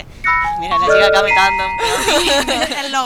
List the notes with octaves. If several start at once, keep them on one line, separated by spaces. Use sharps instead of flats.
B5 E6 F#6 A#6 C#7
G#5
C#6
A4 D5 D#5 F6 F#6
A#5 B6 C7 D#7